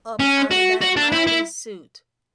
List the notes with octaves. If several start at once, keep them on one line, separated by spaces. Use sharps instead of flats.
C#4
F#4
F#4
D4
E4
E4